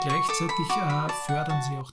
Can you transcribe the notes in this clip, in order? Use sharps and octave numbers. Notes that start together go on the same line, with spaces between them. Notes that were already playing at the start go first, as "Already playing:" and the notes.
Already playing: F#4
C#6
A4 D6
B5
F#4 D6
B5
D5 A5
F#5
F#4 A5